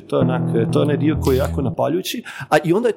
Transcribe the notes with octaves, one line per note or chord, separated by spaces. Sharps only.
B2 E3
B2
E2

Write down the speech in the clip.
To je, onak, to je onaj dio koji je jako napaljujući, a i onda je